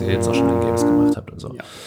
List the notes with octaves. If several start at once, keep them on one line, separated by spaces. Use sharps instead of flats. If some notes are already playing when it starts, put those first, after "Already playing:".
Already playing: A#2
C#4
D4